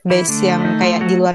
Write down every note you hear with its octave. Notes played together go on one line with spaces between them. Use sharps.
E3 E4
D3 A3 D4
D#3 D#4
F3 F4
F#3 F#4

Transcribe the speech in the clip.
base yang kayak di luar